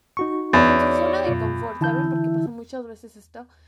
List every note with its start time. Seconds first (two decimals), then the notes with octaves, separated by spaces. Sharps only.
0.17 D#4 F#4 C#6
0.53 E2 C#5 D5
1.27 F#2 B2 F4
1.81 D3 E3 E4 A5 G6